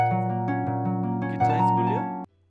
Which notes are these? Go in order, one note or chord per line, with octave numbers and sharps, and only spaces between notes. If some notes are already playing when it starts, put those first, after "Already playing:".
Already playing: A#2 F#5
F#3
A#3
C#4
A#2
F#3
A#3
C#4
A#2 F#5
A5
F#3 A#5
A#3
A5
C#4